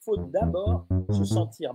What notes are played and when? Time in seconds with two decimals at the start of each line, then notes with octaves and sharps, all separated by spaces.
0.16 F2
0.41 E2
0.66 F2
0.90 F#2
1.09 G#2
1.16 G2
1.31 A2